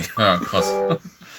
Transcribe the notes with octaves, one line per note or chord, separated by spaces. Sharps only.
D6 D#6
G3 B4 G#5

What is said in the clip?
Okay. Ja, krass.